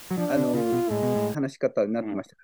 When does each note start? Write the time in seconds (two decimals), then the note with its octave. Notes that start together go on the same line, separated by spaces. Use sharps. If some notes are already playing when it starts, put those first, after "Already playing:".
0.11 F#3
0.17 F3 D4
0.36 D3
0.54 C#3 F4
0.72 B2
0.90 A2 G#3
1.03 B2
1.16 A2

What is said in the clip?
あの、話し方になってました。